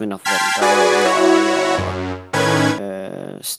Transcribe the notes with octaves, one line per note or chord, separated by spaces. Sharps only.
G5 A5 C6 F6 G#6 B6
F#4 G#4 B4 D5 G#5
E4 F#4 C#5
F#2
A2 D#3 C#4 B4 G#6